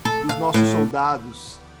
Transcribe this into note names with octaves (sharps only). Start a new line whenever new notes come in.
A4
F5
A2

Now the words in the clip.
dos nossos soldados.